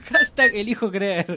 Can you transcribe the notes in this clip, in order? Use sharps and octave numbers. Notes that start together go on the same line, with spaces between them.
A6
A#6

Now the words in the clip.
Hashtag elijo creer.